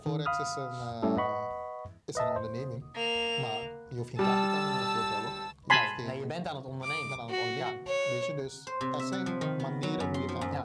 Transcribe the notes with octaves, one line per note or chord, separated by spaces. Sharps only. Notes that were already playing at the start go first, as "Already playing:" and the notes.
D#3
F5 B5 D#6 F6
G3 A3 C#4 E4 G4 A4
B4 D#5 F#5 B5 C#6
B4 D#5 E5 A5
C5
A#3 F7
G3 A5 E6
G#5 A5 B5 C6
D6
F#4
C#5
C5
C3
E5
F#5
F3
D#3
B3
F#3
F#2
C6
F3
F#2